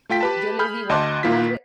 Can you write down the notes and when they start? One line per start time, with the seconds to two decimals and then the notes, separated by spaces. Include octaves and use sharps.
0.09 A3 F4 G5 B6
0.21 G4 B4 A5
0.59 G#4 B5 F6 G6
0.89 D2 D#5 A5 C6 D6 F#6
1.23 A#2 D#3 A#3 E4 F4 B6